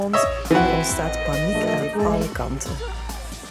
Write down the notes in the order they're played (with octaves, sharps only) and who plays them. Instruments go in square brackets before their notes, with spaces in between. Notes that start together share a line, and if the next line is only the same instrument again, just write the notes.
[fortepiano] C#5 D#5 E5
[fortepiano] E3 F#4 [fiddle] C4 E4
[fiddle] D#5
[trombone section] A#1 A3
G#3 A3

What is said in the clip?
ons en er ontstaat paniek aan alle kanten.